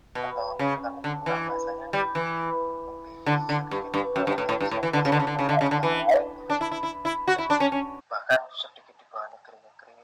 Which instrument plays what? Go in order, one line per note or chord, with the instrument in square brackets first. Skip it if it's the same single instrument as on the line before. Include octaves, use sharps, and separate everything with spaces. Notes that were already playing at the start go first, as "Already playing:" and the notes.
[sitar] B2
C#3
D3
E3
G3
E3
D3
D3
G2
G2
F#2
G2
A2
A2
G2
A2
E3
D3
C#3
D3
C#3
D3
C#3
D3
C#3
D3
E3
D4
E4
E4
E4
E4
F#4
E4
D4
C#4
C#4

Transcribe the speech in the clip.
Atau bukan lebih kurang bahasanya lebih sedikit di bawah dari swasta-swasta yang lain gitu. Dan bahkan sedikit di bawah negeri-negeri.